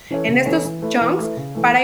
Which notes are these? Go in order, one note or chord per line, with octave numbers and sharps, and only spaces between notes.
E3 C#4 A4 C#5
C#3
E3 C#4 A4 C#5
E3
A3 E4 B4
E3
A3 E4 B4
C#3
E3 A3